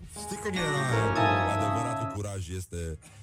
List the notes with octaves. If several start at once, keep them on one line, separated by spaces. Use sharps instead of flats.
G#3
F#3 D4 A#6
A2 F#3 G4
A1 F3 C#4 E4 A#4
F3 D#4 E5 G#5 A5 D#6 G#6
C#3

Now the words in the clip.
știi cum era aia cu adevăratul curaj este